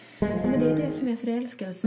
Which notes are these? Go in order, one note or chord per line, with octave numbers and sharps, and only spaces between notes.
G#3
F3
G#3
D#3